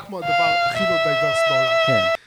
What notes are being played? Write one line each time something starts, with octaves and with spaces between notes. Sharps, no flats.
F5
E5